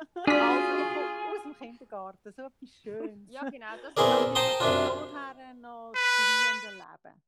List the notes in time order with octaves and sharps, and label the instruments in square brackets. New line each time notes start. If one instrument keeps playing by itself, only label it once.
[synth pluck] D4 B6 [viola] F4 [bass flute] F#4 [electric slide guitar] G#4
[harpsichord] E2 C4 E4 G#4 A#4 D5
C5 G5 A5 A#5 C6 D#6
F#2 C3 D4 F4
[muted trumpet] B4